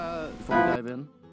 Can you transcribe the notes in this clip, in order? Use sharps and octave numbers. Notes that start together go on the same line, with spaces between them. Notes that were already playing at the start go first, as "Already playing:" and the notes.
Already playing: B3
F3 B3 E4 B4